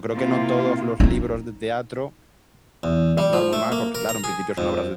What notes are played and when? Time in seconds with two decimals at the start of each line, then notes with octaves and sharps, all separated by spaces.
0.13 C3 A#3 E4 F4
1.00 D#4 E4
2.83 E2
3.18 G3
3.33 F3
3.53 A3
3.72 A#3
3.95 A#4
4.09 A#5
4.24 G#4
4.58 F2